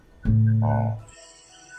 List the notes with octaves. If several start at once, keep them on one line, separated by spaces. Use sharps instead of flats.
A2 C#3